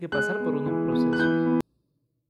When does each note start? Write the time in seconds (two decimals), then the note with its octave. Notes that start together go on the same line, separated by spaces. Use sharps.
0.12 G#3 F#6
0.40 B3
0.66 E3
0.92 B3
1.13 F#6
1.19 E3 G6
1.45 B3